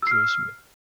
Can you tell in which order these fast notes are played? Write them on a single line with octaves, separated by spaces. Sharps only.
E6 C7 F6